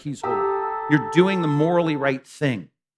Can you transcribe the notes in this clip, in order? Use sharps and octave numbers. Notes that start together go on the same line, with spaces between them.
G4 A4 A#5 D#6 E6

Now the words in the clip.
He's holy. You're doing the morally right thing.